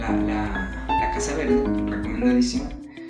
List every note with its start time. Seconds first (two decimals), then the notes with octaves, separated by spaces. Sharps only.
0.08 G#2
0.55 G#6
0.89 A5
1.16 G#4
1.47 G#4
1.65 G#2
2.21 B3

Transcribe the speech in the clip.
La Casa Verde, recomendadísima.